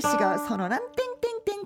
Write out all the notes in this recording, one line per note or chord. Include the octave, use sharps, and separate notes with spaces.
D4